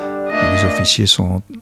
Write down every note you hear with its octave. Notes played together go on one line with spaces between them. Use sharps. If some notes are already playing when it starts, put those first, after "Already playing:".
Already playing: D3 G3 D4
A#2 A3 D4 D#5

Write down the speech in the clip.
où les officiers sont,